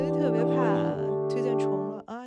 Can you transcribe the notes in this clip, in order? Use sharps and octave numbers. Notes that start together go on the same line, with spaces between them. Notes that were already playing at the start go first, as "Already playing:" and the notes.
Already playing: E3 B3 D4 G4
D3 A3 D4 G4